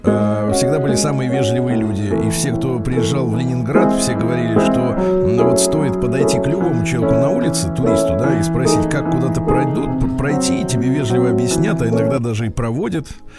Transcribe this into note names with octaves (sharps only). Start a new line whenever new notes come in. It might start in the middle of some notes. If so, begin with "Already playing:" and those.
G#3
C#4 F#4
G#3
C#4 F#4
A2
E3 A3
A2
E3 A3
E3
G#3 C4 E4 G#4
E3
G#3 C4 E4 G#4
F#3
A3 C#4 E4 G#4
F#3
A3 C#4 E4 G#4
E3
A3 C#4 E4
E3
A3 C#4 E4
E3
A3 D#4 G#4
E3
A3 D#4 G#4
C3
F#3 C4 F#4
C3
F#3 C4 F#4
E3
A3 C#4